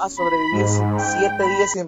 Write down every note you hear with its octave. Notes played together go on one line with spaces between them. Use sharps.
B5
G#2
G5
B5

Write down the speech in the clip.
a sobrevivir siete días sin